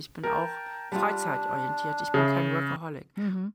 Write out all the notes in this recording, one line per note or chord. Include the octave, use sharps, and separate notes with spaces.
A#4 G5 A5
G3 D4 F4
C#3 G#4 E5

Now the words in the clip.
Ich bin auch freizeitorientiert, ich bin kein Workaholic.